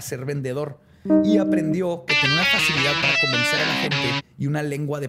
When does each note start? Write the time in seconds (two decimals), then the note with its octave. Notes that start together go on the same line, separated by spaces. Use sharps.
1.05 G3 D#4
2.11 D4
2.26 G4
2.43 C#4
2.59 D#3
2.78 E3
3.03 C#3
3.15 E5
3.33 D4
3.56 C2
3.92 C#3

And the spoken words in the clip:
ser vendedor y aprendió que tenía una facilidad para convencer a la gente y una lengua de